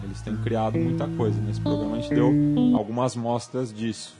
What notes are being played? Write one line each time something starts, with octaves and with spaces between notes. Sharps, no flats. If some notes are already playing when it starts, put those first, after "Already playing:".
Already playing: A1
A2
E3
A1
D4
D3
B3